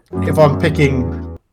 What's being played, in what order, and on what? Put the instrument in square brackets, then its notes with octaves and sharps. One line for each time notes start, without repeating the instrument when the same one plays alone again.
[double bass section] F#2 [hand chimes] A3 C#4 F#4
[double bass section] F#2
E2